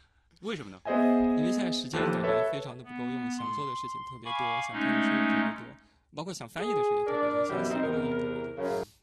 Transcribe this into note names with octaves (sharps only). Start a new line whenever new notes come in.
B3 G#4 C5 D#5 E5 G#5
D#2 F3 G4 A4 C5 F#6
A4 B4 C#5 E5
B3
C6
F5 G#5 B5 C#6 D6
G#3 A3 C#4 D#4
G#4
D4 A#4 D5
F#2 B2 E3 F#3 E4 G4
C4 D#4
E2 C3 A#4
F#2 C#3